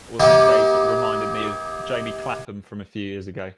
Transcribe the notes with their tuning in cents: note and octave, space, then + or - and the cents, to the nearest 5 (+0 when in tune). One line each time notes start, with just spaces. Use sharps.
A#3 +35 D#4 +45 G4 +0